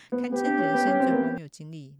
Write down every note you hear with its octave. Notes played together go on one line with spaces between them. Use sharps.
B3
B3 G4
D4
C#4
B3
C#4
C4
A#3
B3